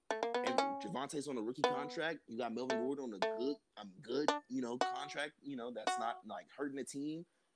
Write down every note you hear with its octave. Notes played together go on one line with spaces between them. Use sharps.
A3
A#3
B3
C4
C#4
B3
A3
A3
D4
F#4
F#4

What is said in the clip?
Javonte's on a rookie contract. You got Melvin Gordon on a good, um, good, you know, contract. You know, that's not like hurting the team.